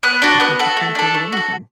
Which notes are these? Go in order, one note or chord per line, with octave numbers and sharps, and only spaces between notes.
B3 F#6
D4 F#4
B3 F#6
F#4 A4
A3
D4 A4
A3
F#4 A4